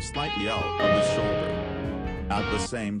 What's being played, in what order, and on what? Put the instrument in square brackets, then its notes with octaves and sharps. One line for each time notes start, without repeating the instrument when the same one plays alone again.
[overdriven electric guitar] G#4
[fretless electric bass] F1 G#2 C3 [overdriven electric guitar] C#2 D#4 [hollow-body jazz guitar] D#5
[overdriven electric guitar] B1 F#2
[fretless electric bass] F#2 A#3 [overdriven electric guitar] F#4 A#4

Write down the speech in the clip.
slightly out of the shoulder. At the same